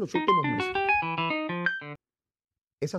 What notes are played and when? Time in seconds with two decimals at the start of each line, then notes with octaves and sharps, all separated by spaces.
0.15 D#4
0.28 C6
0.44 D4
0.60 F#4
0.75 G4
0.89 G#5
1.02 E3
1.18 E3
1.30 D#4
1.49 F3
1.66 G6
1.81 D3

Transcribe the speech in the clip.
los últimos meses. Esa